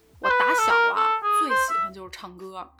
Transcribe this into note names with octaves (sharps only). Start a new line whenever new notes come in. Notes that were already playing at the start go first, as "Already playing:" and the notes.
C5
B4
A4
A#4
A4
G#4
C5
E5